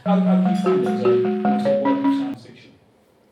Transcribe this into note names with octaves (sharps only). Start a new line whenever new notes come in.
F#3
F#3
G#3
F#4
G#3
F#4
G#3
G#3
C#5
C#4
C#4